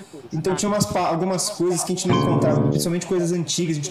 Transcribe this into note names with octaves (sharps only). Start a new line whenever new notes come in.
D2 A#2 C#3 C6